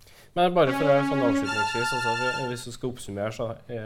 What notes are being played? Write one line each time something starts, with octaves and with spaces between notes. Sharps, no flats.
C#4
A5 F6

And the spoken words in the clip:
Men bare for sånn avslutningsvis, altså, hvis du skal oppsummere så,